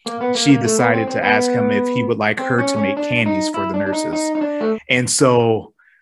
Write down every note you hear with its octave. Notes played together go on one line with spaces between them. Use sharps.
A#3
B3
A#3
A#3
A3
B3
C4
C4
B3
C4
C#4
C#4
D4
D#4
E4
D4
D4
D#4
D#4
D#4
D4
A3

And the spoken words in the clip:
she decided to ask him if he would like her to make candies for the nurses. And so